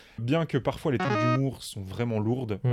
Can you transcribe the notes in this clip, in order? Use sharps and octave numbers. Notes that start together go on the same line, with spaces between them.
F#3
C#3
G#3
D#4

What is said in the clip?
bien que parfois les touches d'humour sont vraiment lourdes Mhm.